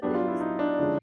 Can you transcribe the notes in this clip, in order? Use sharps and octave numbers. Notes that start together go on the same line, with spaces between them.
F#3 B3 D4 G4
F4
E4
D#4
D4
D3 F3 G#3 C#4